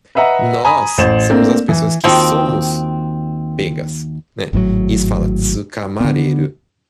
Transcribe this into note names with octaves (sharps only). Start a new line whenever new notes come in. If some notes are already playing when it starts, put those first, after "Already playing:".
B4 D#5 E5 F#5 A#5
G#5 A#5 B5 D#6
A1 C5 E7
A3 A#3 C4 D4
E3
D#2 D#3 F3 C4 F#4 G5
G#1 A2 C#3 F#3
D3 B3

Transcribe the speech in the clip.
Nós somos as pessoas que somos pegas, né? Isso fala tsukamareru,